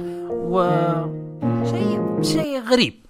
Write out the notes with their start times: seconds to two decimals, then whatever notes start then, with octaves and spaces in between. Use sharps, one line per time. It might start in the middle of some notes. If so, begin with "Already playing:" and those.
Already playing: F3
0.30 A#3
0.67 D#3
1.42 A#2 C#4
1.61 A#3
1.80 G#3
1.99 F3
2.18 D#3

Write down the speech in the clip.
و شيء شيء غريب.